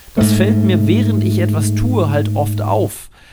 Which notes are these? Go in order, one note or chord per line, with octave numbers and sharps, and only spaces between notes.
G#2 A3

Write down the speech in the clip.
Das fällt mir, während ich etwas tue, halt oft auf.